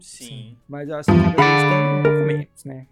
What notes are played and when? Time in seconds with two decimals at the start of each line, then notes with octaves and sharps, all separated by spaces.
1.08 E2 G2 F3
1.38 D3 G#4 D5 F5 F#5 B5
1.71 C#5
2.05 A#4